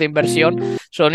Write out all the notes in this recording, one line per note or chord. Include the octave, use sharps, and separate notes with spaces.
B2 G#3 B3 F4
G4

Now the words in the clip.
de inversión son